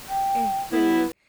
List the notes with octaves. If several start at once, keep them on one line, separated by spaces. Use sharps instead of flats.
G5
B3 E4 B4